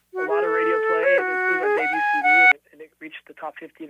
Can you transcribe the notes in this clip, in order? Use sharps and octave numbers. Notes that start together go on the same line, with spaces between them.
F#4
G#4
A4
C#5
F#4
G#4
F#5
G#5
F#5